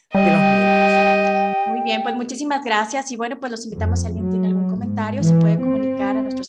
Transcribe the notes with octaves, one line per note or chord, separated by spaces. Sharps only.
G3 G4 D#5 G5
F2
F#3
G#2
E3
C4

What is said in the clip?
de los niños. Muy bien, pues muchísimas gracias. Y bueno, pues los invitamos, si alguien tiene algún comentario, se puede comunicar a nuestros